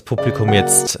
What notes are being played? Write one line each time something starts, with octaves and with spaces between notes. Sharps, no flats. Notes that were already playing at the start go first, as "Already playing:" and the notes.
C#3 D5
F#3 A#3 F#5